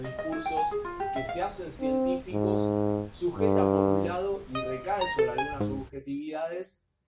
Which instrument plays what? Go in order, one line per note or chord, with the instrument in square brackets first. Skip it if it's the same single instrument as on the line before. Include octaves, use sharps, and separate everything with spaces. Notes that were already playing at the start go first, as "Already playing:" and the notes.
[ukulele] D#5
D#5
E4
G5
G#5
G#4
F4
G4
E5
F5
[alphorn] C4
G#2
G2
[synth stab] D#5
A#5
A4
G#5
G#2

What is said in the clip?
discursos que se hacen científicos, sujeta por un lado y recae sobre algunas subjetividades,